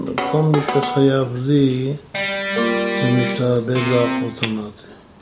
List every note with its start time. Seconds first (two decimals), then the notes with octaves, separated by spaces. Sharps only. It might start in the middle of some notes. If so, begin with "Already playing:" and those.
0.18 C#3 B3
0.54 G#4
0.68 B3
0.83 B3
2.15 G3
2.56 A#3 F4
3.75 C3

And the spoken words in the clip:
כל מי שחייב לי, זה משתעבד לך אוטומטי,